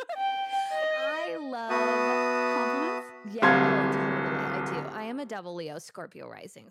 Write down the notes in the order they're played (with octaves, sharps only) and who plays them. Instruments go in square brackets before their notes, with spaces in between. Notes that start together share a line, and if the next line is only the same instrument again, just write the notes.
[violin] G5
D#5
[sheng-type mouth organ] B3 F#4 E5 F#5 A5 D#6
[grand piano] D1 C2 F5 C6 G#6